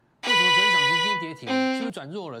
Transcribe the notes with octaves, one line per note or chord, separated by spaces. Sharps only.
B4 B5
C4